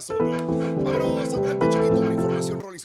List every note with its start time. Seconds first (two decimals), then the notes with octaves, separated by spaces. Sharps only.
0.10 A4
0.20 E3 B3 B4
0.48 E3 A3 C4
0.76 D3 G3 C4
0.86 C5
0.95 B4
1.04 E3 A3 C4
1.33 C3 G3 C4
1.61 E3 A3 C4 B4
1.79 A4
1.90 A2 F3 A3 C4
2.18 C3 F3 C4 A4